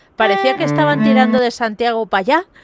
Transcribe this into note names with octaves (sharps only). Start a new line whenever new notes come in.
G4
D3
A3